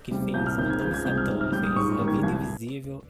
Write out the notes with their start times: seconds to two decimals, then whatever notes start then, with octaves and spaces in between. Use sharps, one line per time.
0.11 C3 G3
0.34 C2 G6
0.47 F6
0.58 C3 D#3 G6
0.70 G#6
0.82 C#2 G6
0.94 G#6
1.05 C3 G3 G6
1.18 F6
1.28 G#2
1.41 F6
1.52 G3 G6
1.64 D#6
1.76 G#2 C#6
1.92 C#6
1.99 D#3 G3
2.08 G#6
2.23 C2 G#6